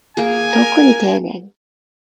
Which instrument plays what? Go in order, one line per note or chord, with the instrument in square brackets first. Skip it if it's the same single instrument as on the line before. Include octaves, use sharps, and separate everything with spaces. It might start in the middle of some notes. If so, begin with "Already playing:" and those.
[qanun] A#3 G#4 [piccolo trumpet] G#5
[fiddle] A#4